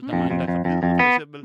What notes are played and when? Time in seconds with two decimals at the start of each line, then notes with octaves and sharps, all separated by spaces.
0.13 F2
0.31 F2
0.48 F2
0.65 F2
0.83 F2
0.99 B3